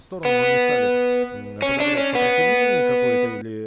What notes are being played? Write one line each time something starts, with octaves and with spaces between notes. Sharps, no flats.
B3
C#4
D4
C#4
B3